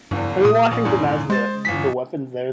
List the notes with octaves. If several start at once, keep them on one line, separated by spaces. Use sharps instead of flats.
F#1 E2 G2
A#2 D#6
A#1
E2 G#2 C#3
G#3 C5 A6
G1 E3 B6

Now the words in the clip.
I mean, Washington has the the weapons there.